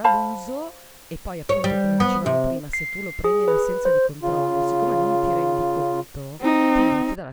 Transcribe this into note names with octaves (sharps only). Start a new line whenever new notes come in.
C5 F5 A5 B5
C#5
G3
B3
C3
C7
G#4
B4
C5
C#3 F4
C4 D#4